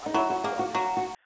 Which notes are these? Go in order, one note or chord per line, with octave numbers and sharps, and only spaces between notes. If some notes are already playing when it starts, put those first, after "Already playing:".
D#4
F#3 E4
F#4
A#3 G#4
F#4
F#3 F#4
F#4